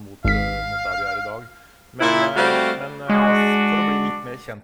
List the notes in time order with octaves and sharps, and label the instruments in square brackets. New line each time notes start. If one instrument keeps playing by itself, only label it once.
[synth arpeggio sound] G#1 B6 [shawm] F5
[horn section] A#2 E4
G3 A3 C4 F#4 F5
[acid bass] G#3 [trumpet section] D4 F#4